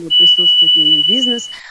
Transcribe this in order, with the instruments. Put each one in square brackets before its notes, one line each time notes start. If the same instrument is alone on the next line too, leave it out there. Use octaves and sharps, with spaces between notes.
[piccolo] F#7